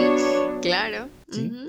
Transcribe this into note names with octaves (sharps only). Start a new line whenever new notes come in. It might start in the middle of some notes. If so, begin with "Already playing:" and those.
Already playing: F#3 B3 D4 C#5